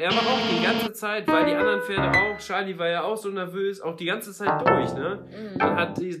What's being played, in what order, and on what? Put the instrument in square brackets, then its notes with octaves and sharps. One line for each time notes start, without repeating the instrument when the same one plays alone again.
[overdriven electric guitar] A3 A#3
[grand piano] D#4
D4
B4
C#2
B6
[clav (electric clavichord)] D3 D#3
C2 F2 F#3 A4
G#1 G2 D4 A4 G5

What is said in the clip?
er war auch die ganze Zeit, weil die anderen Pferde auch, Charlie war ja auch so nervös, auch die ganze Zeit durch, ne? Mhm. Dann hat die,